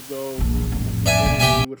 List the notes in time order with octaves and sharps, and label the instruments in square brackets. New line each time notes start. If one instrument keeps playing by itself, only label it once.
[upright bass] A#1 E2
F2 A2
[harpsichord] D4 E5 G#5
[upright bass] A#1 B2
[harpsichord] G4 E5 G#5